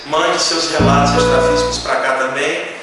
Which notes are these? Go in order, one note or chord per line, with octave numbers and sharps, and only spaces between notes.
A#1
B4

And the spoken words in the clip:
mande seus relatos extrafísicos para cá também,